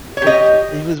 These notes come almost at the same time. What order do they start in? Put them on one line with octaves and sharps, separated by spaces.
C#5 G4 D#5